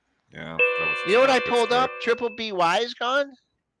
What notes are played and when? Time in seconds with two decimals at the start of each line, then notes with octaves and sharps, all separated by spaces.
0.59 F#4 B4 C5 D5 E7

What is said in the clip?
yeah, that was. You know what not I a good pulled story. up? Triple BY is gone.